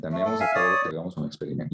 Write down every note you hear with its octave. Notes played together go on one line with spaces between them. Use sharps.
A3
A4
E5 F5 G#5
C#5 D5 D#6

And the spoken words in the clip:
Llamemos a todo lo que hagamos un experimento.